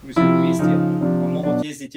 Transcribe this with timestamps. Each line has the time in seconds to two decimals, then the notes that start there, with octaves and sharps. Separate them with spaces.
0.16 C3 F3 E4
0.59 C#3 F3 D#4
1.01 C3 F3 D4
1.43 B2 F#3 D4